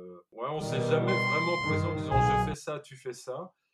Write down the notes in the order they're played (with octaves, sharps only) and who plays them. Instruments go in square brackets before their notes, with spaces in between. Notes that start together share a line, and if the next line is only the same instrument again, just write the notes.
[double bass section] B2 D#3 G3
[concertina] C6
[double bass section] G2 D#3
[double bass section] B1 [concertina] G#4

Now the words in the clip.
Ouais, on s'est jamais vraiment posé en disant je fais ça, tu fais ça.